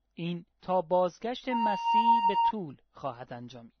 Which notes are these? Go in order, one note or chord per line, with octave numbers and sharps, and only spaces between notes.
A#5